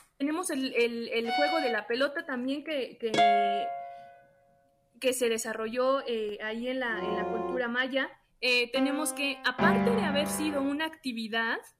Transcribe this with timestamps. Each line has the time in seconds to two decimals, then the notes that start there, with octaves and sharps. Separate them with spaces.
1.26 F#5
3.14 C#5 F5
6.90 F2 F#3 F4
8.75 C4
9.59 D2 G2 G3 F5